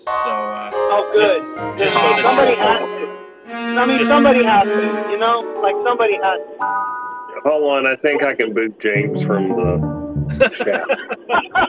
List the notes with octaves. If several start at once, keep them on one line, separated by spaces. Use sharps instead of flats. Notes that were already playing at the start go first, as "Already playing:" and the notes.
D#5 F#5 A5 C6 C#6
G#4 C5 D5 A#5
D#4 D#5
G#2 A#4 F5
F#3 G#3
A#3
G#3 A3
D#4 F#4 A4 D5
E4 F4 G4 G#4
A#4
A4 D5 G#5
G5 A5 B5 D#6 F#6
D3
F#3
G5
A#3
D#2
D4
D2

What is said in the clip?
So, uh, oh, good. Just, just know that somebody has to. I mean, just, somebody has to. You know, like somebody has to. Hold on, I think I can boot James from the